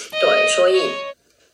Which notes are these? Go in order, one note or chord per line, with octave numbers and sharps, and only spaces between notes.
D#5
C#5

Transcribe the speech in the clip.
对，所以，